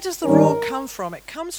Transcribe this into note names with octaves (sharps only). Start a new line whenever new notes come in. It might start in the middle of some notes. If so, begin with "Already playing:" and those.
G#2 D#3 G3 C#4 A#4